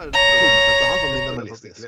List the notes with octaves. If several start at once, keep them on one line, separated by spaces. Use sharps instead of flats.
C#5 A#5